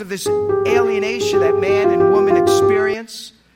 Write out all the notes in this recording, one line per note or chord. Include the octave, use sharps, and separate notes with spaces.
G#4
G4
G#4
G4
G#4
G4
G#4
G4
F4
G4
G4
F4
G4
G4